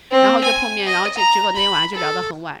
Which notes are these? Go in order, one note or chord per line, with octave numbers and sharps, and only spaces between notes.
C4
G#5
D#5
A#5
B5
A4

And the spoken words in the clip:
然后就碰面，然后就结果那天晚上就聊到很晚。